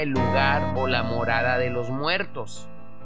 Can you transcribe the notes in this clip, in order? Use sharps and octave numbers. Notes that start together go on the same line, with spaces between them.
F#2 C3 C4 D#4
E5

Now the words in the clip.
el lugar o la morada de los muertos.